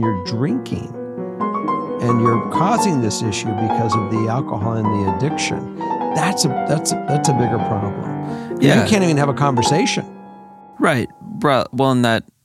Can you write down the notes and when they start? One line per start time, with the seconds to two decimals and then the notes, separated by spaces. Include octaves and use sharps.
0.02 B3 B5
0.25 F#3
0.48 A#2
0.71 A#2
0.94 B3
1.17 F#3
1.40 G#3 C6
1.54 C#6
1.63 D#3 C6
1.86 B3
2.09 G2 C#6
2.25 C#6
2.32 G#3 C6
2.54 D#3 B5
2.78 A#3 A5
3.01 F#3
3.24 A#2
3.46 A#2 F#5
3.58 G5
3.70 A#3 G#5
3.92 F#3 C#6
4.15 G3 C6
4.38 D#3
4.61 F#2
4.84 F#2 B5
5.07 G3 A5
5.30 D#3 G5
5.53 G3
5.76 E3 A#5
5.90 A5
5.99 B3 G#5
6.11 G5
6.22 A2 F#5
6.45 G3
6.50 F#5
6.56 F5
6.68 E3
6.90 G3 F5
7.08 F#5
7.14 D3
7.25 G#5
7.36 F#2
7.42 G5
7.59 F#2 G5
7.82 G3
8.05 D3
8.28 A#3
8.50 F3
8.74 C3
8.97 C3
9.19 A#3
9.43 F3
9.57 A5
9.65 G3 G#5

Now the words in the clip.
you're drinking and you're causing this issue because of the alcohol and the addiction, that's a that's a, that's a bigger problem. Yeah. you can't even have a conversation. Right. Well, in that